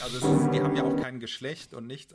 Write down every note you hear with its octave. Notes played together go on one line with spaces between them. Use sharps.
D3 D#3 G3 B3 C#4